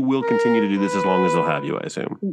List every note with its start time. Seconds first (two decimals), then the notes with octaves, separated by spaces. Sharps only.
0.22 A#4
0.78 B4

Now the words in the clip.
will continue to do this as long as they'll have you, I assume.